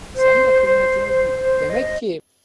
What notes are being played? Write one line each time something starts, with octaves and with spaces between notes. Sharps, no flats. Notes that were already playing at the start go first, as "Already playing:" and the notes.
C5
C5
C5
C5
D#5